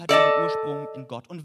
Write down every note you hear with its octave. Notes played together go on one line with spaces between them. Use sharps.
A4 D5 D#5 A5